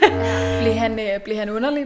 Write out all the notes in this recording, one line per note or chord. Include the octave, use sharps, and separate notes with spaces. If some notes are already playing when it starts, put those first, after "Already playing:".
F#2